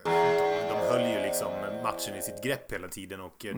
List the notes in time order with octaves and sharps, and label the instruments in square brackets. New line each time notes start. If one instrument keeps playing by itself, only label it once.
[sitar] E2 [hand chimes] G#4 A#5 C7
[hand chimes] C5 D5 D#5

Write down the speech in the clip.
de, de höll ju liksom matchen i sitt grepp hela tiden och mm.